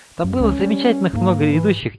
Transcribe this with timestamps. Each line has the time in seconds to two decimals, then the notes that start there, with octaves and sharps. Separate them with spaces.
0.24 F#2
0.40 C#2 C#4
0.59 G3
1.13 G#2 A#3
1.52 E3